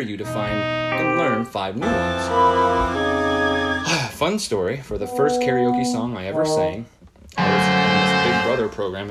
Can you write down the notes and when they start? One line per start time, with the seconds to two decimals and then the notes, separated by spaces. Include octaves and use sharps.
0.25 E2 B2 D#4
0.92 C4 G4
1.82 F2 E3 F3 C4 A5 D6
2.30 A#3 B5
2.95 C#3 D#4 G#6
5.01 B3
6.31 D#3
7.38 F#2 D3 F#3 G3 A3 A#3 C5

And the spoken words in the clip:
you to find and learn five new ones. Fun story for the first karaoke song I ever sang. I was in this Big Brother program